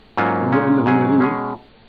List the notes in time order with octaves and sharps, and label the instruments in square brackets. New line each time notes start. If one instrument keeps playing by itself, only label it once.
[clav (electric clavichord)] G#2 F#3 A#3 C#4 F4
A#2 G#3 C#4
G#2 F#3 C#4 G#4
B2 G#3 C#4 G#4